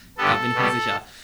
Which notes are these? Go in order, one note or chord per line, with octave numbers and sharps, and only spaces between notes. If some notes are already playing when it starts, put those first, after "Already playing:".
G2 D3 G3 B3 A4
B2 G3 B3